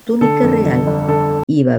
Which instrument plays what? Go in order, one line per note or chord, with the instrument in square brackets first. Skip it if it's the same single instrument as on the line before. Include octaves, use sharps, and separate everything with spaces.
[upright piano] D3 A4
F2
G1
G1
D3 A4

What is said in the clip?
túnica real iba